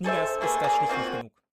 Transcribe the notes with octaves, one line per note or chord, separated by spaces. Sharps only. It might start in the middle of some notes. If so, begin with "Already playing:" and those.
G#4 A4 C5 E5
A3 A#3 G#4 B4
A#3 G#4 D5
A#3 C4 F4 F#4